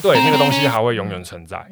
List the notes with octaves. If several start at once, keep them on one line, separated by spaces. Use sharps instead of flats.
C4 A#5
C4
C#4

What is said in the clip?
对，那个东西还会永远存在。